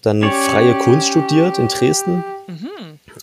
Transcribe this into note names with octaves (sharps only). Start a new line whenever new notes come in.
C#4 G4 C#5 D5